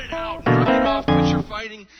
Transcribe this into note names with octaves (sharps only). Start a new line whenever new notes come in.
E4
B2 D3 E3 A#3 B3
A#3 C4 D#4 B4 E5 A5
C#4 E5 G#5
F2 D3 G#5